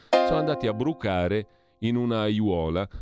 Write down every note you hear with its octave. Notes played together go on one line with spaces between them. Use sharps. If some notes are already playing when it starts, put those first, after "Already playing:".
C4 F4 C5 D#5